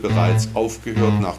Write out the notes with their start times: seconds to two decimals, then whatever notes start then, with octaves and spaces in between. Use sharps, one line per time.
0.10 A2
0.96 G#2